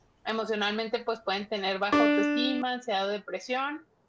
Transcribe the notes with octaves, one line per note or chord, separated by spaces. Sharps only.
D4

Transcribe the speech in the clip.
emocionalmente pues pueden tener baja autoestima, ansiedad o depresión,